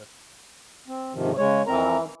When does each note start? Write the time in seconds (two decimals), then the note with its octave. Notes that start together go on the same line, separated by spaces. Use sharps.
0.88 C4
1.14 G#2 C3 D#3 F3
1.38 C#3 G#3 C#5
1.67 F2 C4 A#4 A#5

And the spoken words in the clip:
этом нет. Вот. А,